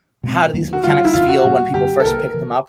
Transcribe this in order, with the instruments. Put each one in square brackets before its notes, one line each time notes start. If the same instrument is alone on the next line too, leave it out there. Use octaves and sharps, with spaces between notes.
[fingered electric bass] B2 G#3 C4
D#2 D#3 F#3 A#3
[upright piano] F#4
[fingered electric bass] G2 D3 G3 [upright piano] F4
[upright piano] E4
[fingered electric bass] E2 C#3 E3 [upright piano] F4
[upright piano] F#4
[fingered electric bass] A#2 G3 A#3
[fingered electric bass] G2 D3 G3 C4 [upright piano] G4
[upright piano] A4
[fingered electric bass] C2 C3 F3 A#3 [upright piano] A#4
[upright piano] A#4
[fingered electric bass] C#3 E3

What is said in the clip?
how do these mechanics feel when people first pick them up?